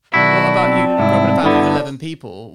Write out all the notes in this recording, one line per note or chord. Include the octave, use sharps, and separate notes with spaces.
B1 D#3 E4 F#4 D5 A5
C4
C2 G#2 E4
G2 D3 B3 E4